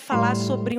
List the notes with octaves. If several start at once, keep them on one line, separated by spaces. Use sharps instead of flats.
A2 G3 C6